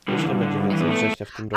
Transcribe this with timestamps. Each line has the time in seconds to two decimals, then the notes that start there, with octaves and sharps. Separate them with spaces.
0.08 D3 G3
0.17 E3
0.25 G2
0.41 D3
0.57 G2
0.72 E3
0.81 B3
0.89 A3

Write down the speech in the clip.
Już nie będzie więcej września w tym roku.